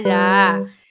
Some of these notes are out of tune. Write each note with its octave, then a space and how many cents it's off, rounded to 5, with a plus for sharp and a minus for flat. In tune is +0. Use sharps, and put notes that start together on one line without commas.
G3 +0 B4 +0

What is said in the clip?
Ya,